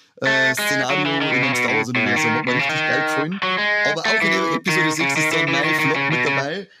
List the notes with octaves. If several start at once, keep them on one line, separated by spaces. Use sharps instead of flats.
A3
G#3
F#3
E3
D#3
B2
C#3
B2
A2
A2
G#2
D#3
B2
C#3
D#3
F#3
G#3
A3
E3
D#3
C#3
D#3
E3
E3
D#3
D#3
C#3
B2
C#3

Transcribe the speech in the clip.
äh, Szenario in einem Star Wars-Universum. Hat mir richtig geil gefallen. Aber auch in Episode 6 ist dann mein Flop mit dabei.